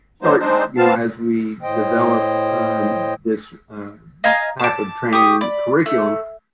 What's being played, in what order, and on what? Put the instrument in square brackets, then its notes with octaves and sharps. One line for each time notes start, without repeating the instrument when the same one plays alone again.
[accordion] F#3 A3 B3 D#4 C5
G#3 C4 D4 D#4 C5
B3 C4 F5 A5
[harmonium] A2 C5 D#5 G5
[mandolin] D#5 F5 G#5 A#5
A5 D6
G4 C#6 D#6
D5 B5
A3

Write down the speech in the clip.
start, you know, as we develop um, this uh, type of training curriculum,